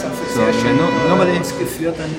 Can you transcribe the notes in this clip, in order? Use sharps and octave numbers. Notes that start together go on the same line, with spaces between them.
C#4 B4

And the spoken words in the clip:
So when no, nobody